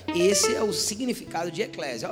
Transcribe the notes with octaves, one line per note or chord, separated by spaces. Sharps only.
D#4
D#5
D5
A4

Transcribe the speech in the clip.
Esse é o significado de eclésia.